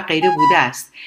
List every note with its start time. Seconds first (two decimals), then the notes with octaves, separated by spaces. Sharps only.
0.22 G#5
0.38 B5